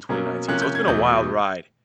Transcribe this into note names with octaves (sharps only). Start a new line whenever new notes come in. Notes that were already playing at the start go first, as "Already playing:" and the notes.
B2 F#3 A#3 C#4
C3 F3 A#3 C#4 F#6
G6
G#6
E2 B2 F#3 A3 G6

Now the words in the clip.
2019. So it's been a wild ride